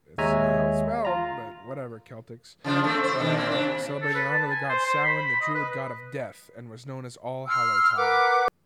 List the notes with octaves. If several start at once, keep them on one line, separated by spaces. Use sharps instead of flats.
D#2 G#3 C#5 E5 G#5 A#5
F4 A#5
C#3 F3 D4
A3 C4
A2 C5
D#3 D4
A#3 C4
C3 D4
A4
B4
A5
G#5
C5
C5
B5
B5
D#5
B4
C6 E6 F6
A#4 B4 F#5 D6